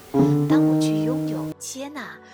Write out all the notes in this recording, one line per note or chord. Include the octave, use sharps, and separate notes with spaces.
C#3
D3
D#3